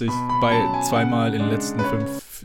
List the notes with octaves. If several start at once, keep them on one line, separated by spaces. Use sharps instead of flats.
B2 B5
B5
F#3 C#4 A5
G#5
C#3 F#5
G#3 D4
B4
C#3 C#5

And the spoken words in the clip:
ich bei zweimal in den letzten fünf,